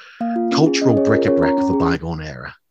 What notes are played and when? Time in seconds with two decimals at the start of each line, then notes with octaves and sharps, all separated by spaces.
0.21 A#3 F5
0.36 F4
0.51 C#4
0.66 G#4
0.82 C#4 D#5
0.97 G#4 C#5
1.12 F4 A#4
1.28 C#4 C#5
1.43 C#4 A#5
1.58 C#4
1.73 G#4